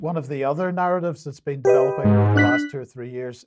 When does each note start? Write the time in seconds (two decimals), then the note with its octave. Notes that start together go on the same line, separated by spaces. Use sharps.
1.65 G4 B4 D#5
2.04 G#2
2.36 D4 F#6 B6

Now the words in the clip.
one of the other narratives that's been developing over the last two or three years